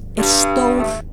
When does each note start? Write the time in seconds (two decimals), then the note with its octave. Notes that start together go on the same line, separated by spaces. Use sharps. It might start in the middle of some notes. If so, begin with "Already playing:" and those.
0.17 G2
0.78 A3